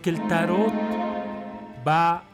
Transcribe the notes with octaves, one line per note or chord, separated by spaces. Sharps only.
G#3 A3 C4 D#4 F4